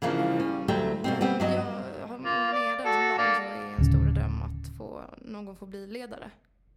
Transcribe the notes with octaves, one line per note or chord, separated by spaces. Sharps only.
C#3 E3 F3 A#3 D4
C#4
D2 F#3 G3 A3 G5
B2 G3 C4
G3 B3 C4
G2 F#3 D#5
A#3 F4
D5
F#4 A4
A#3 D4
D1 C#3